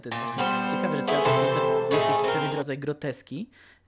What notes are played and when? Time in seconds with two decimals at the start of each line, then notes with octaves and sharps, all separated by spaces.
0.12 A#2
0.38 G3 B3 C5
1.07 A3 B3 E4 G#4
1.25 C3 E3 A4 C5
1.91 A2 A3 D#4 G#4
2.24 C4 A#4